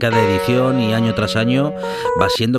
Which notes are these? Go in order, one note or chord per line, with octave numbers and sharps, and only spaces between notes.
F#3 A#4
A#4
B4
B4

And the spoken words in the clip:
cada edición y año tras año va siendo